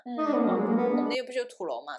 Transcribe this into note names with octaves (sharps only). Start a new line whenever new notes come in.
D#4
D4
B3
A#3
F#3
G#3
A#3
B3
D4